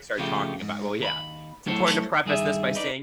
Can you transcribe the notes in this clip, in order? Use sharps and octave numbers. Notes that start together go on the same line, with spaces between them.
C#3 F3 A3 F4 G4
G#2
D#2 A#5 B5
F#3 A3 E4 A4 C5 C#5
G2 D#3 G#4 A#4 E5
D#4 B4 D5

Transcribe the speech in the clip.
start talking about. Well, yeah, it's important to preface this by saying,